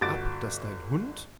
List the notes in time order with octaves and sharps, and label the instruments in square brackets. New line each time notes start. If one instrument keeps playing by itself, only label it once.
[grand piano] G1 F#4 D6 A6 D7